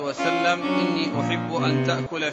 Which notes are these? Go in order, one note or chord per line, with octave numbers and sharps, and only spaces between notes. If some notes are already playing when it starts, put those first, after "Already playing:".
C#4 F4
F#3 C#4 D4
A#2 F3
C3 B3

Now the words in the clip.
وسلم إني أحب أن تأكل